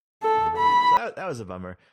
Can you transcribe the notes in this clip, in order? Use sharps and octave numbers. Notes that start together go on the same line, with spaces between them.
A4
B5